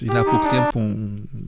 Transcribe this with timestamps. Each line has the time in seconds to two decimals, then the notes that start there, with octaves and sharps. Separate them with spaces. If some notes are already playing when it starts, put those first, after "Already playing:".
0.09 G4
0.26 D#4
0.43 D4